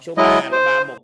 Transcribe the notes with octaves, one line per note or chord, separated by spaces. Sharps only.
F#3 G#3 E4 D#5
C5